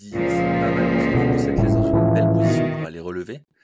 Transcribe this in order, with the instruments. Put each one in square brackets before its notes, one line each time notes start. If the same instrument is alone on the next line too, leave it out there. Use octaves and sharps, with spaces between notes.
[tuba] C#2 [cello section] A#2 F3 [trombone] F4
[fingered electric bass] B2 [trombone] D3
[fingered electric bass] G1 A2 G3 [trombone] E4
[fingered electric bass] A2 E3 F3
[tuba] B2 [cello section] D#3